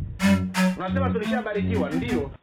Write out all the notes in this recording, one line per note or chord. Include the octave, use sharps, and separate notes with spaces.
F#2 G3
F#3
F#2
A3
F#2
C4
C4
B3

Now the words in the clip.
Unasema tulishabarikiwa ndio.